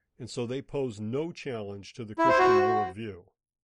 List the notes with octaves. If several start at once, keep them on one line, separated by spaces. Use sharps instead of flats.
E4
C5
F#4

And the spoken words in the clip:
and so they pose no challenge to the Christian worldview.